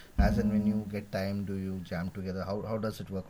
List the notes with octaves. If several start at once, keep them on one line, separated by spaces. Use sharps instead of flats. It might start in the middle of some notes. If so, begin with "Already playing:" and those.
G#3